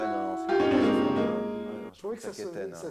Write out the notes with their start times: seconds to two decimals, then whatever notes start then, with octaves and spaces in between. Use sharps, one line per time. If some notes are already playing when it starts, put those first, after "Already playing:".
Already playing: E4 F#4
0.49 F4 G4
0.60 C#4 D#4
0.71 C4 D4
0.82 G#3 A#3
1.15 G#3 A#3